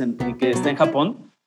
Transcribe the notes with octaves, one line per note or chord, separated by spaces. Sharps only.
C2 B3
C4
B2 F#3
D4
E4